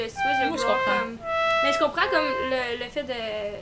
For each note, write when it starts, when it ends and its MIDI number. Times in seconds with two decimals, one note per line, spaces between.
0.18 0.48 79
0.57 1.06 72
1.20 1.88 76
2.03 2.49 72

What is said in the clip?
le switch de Moi, vouloir comme. Mais je comprends comme le, le fait de.